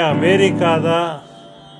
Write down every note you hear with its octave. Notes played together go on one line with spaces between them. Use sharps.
A2 D#3 F#3 B3 D4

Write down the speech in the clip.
ಅಮೇರಿಕಾದ